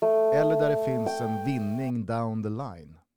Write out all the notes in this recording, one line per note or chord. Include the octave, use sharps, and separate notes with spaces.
A3
G5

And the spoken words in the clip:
Eller där det finns en vinning down the line.